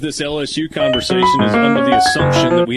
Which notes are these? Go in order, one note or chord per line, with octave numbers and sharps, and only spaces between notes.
D#5
F#7
F#3
B5
G#2
A#3
C#4
F#5
G#6
F#1
E4
F3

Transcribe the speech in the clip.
this LSU conversation is under the assumption that we